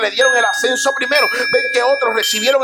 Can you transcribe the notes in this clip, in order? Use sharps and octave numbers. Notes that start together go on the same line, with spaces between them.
G#6
D7
G7